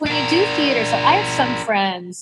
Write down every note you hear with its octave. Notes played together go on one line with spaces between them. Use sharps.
D4 A#4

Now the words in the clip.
when you do theater. So I have some friends,